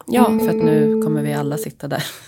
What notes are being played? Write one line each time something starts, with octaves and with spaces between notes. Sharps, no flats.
A3 A4
A3 A4
A3 A4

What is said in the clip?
Ja, För att nu kommer vi alla sitta där.